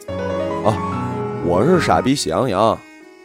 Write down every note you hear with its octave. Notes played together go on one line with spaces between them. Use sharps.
F#2 C#5
B4
E3 C#5
D#5
G#3 B5
A5
F#2
C#6
B2 E6
G#3
B2
G#3
F#2 D#6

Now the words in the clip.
啊，我是傻逼喜羊羊，